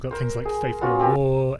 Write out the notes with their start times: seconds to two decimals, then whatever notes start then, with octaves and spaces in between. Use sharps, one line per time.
0.11 A#4 C5
0.45 G#4
0.81 B3 C#4 F4 F#4
0.99 C4 G4 A#4 B4